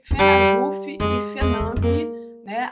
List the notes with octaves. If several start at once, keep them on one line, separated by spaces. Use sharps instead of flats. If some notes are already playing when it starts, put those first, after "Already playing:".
E2
F2 G3
F2 G#3
E2 G#3
E2
F#2
F2 A#3